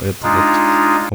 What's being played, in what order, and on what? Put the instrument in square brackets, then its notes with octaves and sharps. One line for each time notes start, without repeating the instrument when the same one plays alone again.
[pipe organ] G#3 D4 D#4 F4